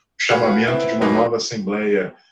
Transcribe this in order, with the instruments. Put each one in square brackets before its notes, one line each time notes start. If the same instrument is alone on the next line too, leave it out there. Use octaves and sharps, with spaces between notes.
[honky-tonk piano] F#4 G#4 B4 F5 F#5
B3 C4 E4 B4 D7
B2 F#3 A#3 D#4 G#4 B4